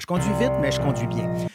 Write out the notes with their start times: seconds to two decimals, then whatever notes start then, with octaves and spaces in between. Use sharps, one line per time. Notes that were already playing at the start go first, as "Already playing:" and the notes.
0.16 C2
0.79 A#1
1.18 D#5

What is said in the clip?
Je conduis vite, mais je conduis bien.